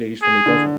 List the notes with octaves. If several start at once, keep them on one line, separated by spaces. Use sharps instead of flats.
G#4
D3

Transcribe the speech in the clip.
les riches font des cons,